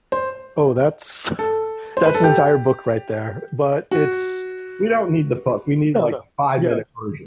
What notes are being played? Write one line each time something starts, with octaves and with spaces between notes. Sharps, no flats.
C5
A4
C5
B4
A4
G4
F#4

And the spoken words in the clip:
Oh, that's that's an entire book right there. But it's we don't need the book. We need no, like no. five yeah. minute version.